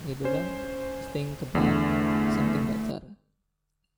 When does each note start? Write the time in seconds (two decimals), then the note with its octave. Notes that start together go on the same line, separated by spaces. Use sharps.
0.24 C#4 C5
1.55 E2 D3 A3